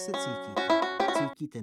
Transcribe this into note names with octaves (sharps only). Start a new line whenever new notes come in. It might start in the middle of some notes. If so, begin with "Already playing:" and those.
Already playing: F#3
C#4
C#4 F#4
E4
F#4
C#4 G4
F#4
E4